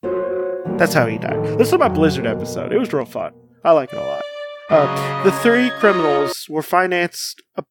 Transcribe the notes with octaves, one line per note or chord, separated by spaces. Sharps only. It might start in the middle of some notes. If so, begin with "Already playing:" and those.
F4 F#4 C5 C#5
B2 E3 F3 G3 A#3
A2 D#3 A4
F2 G#2 F#3
B2 A#3
D5
C#3 F#3 D#5
G#6
F4 C#5 D#5 A#5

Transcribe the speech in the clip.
That's how he died. Listen to my Blizzard episode. It was real fun. I like it a lot. Uh, the three criminals were financed